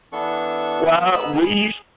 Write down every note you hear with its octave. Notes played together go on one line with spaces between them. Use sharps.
E3 B3 D4 A4 C#6
B3
G#2 B3 D#4 B5 E6
G#4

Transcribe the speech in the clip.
Well, we used